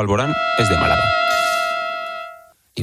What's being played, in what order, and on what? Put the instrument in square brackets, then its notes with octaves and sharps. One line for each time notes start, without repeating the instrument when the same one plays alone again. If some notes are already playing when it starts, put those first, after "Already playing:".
[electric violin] E5 F5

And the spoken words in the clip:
Alborán es de Málaga. Y